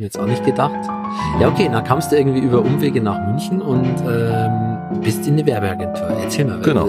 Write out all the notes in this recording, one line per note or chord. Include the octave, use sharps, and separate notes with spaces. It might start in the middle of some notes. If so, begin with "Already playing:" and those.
G#2 F#3 B4
G#5
G#5
A5
G#5
D6
C#6
B5
F2 D3 F3 A5
F#5
F5
G#2 F3
F5
F2 D3 F3
F#5
G#2 F3
F#5
D5
D5
A2 F#3 C#5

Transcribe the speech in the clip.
mir jetzt auch nicht gedacht. Ja, Ja. okay, dann kamst du irgendwie über Umwege nach München und ähm, bist in eine Werbeagentur. Erzähl mal, Genau.